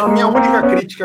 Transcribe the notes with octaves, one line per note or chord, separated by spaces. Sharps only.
G#3 A#3
A#3 C4
B3 C#4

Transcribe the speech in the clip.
a minha única crítica